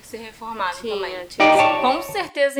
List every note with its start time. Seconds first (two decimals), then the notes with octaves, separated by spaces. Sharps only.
1.40 D#4 G4 D5
1.59 C#5 A5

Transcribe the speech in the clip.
que ser reformado tinha, também. tinha sim. Com certeza,